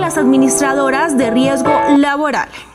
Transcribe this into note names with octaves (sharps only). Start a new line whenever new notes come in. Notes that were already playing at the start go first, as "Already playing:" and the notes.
Already playing: D3 E4
G3
E3
E4
E4
E4
E3
E3
E3 A4 C#5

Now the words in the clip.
las administradoras de riesgo laboral.